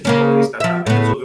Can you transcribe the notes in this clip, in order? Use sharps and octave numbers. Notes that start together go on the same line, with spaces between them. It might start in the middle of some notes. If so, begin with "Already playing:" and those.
C#3 A#3 C#4
F3 E5
A2 B3